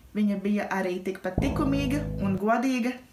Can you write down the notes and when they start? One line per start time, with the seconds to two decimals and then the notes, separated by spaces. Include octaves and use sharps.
1.37 G#1 E2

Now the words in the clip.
viņa bija arī tikpat likumīga un godīga,